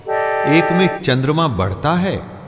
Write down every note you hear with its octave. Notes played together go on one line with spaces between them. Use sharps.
G4 A4 D5 D#5